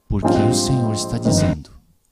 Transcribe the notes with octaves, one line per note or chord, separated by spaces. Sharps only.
A#1 G#2 G3 C4 F4
G1 F2 D#3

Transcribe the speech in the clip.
Porque o Senhor está dizendo: